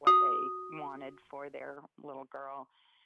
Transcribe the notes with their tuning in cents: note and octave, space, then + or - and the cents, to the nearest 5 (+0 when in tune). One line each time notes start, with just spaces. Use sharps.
F#4 +0 D#6 +0